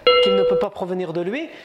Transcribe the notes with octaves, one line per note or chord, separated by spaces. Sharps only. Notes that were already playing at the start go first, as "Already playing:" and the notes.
B4